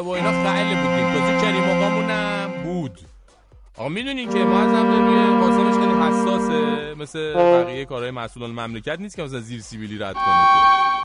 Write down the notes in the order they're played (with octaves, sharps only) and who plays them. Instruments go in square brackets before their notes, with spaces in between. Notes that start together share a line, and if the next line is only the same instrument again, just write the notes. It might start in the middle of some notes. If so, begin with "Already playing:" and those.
[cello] F3 C4
[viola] G3 A#3
[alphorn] F3
[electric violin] G5 C#6